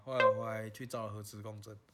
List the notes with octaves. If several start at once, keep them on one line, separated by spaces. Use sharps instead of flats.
C5